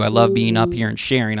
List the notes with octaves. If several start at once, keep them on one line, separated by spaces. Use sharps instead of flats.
G3
F3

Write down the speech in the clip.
I love being up here and sharing.